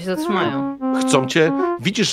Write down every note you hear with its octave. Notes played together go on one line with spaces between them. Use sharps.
D#4
F4
F#4
F4
C#4
C4
C#4
F#4
F4